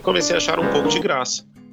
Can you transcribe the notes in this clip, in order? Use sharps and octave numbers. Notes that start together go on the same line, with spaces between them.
D4
C#3 F3 G3 G#3 B3
D3 D#3 A#3